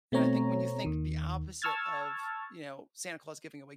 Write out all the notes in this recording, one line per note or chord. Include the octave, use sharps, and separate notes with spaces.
B2 A3 C4 C#5 A#5
D#2 D#3
A5 C#6 E6 F6 G#6 A6